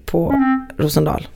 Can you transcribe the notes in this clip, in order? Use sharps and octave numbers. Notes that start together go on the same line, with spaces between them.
C#4
C4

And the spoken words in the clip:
på Rosendal.